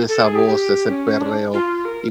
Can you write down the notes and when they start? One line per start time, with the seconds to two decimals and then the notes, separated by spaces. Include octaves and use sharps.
0.09 A4
0.24 G#4
0.35 G4
0.46 G4
0.89 C#4
1.21 D4
1.53 F4
1.85 A#4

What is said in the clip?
esa voz, ese perreo. Y